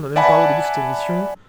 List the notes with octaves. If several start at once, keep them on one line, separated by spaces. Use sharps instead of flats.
D5 E5 F#5 G#5 A5 B5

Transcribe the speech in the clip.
on a même parlé au début de cette émission,